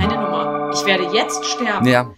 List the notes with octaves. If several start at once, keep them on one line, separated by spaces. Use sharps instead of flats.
D3 G#3 C4 F#5 D6